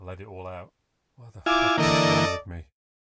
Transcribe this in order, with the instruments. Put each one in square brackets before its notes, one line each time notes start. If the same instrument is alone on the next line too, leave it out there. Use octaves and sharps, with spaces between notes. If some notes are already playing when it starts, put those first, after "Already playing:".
[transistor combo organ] E4 F4 G#5 [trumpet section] D6
[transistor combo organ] D3 E3 A#3 [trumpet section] A4 D5 D#5